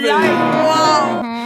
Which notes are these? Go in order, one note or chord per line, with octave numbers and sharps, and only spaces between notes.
B2 G#3 B3 F4
D#4
D#4
F4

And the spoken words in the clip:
Blague, wow!